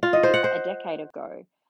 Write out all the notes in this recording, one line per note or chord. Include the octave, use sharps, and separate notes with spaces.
F4
D#5
C5
F#5
C5